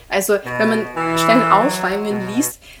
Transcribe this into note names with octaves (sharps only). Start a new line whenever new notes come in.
B2
E3
F#3
B2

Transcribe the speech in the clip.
Also wenn man Stellenausschreibungen liest,